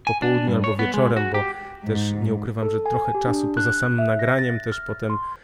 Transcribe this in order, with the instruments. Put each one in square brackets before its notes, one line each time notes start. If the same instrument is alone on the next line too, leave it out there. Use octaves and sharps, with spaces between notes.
[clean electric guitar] G#5
D4
G2
C#5
B3
G#3
F#4
G4
[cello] G#2
[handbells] A4
G#5
G4
D4
F#6
E5
A#6
A6
F6
C6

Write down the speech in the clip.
po południu albo wieczorem, bo też nie ukrywam, że trochę czasu poza samym nagraniem też potem